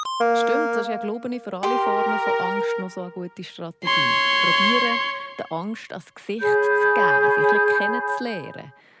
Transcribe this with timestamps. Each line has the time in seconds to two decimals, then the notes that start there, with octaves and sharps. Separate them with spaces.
0.20 A#3
1.63 G4 A#4 C6
3.84 C#5 C6
6.41 G#4 C#5 B5 G6